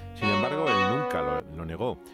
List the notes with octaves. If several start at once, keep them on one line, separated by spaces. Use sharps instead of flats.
F#3 F#4
B3 F#4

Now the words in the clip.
Sin embargo, él nunca lo, negó.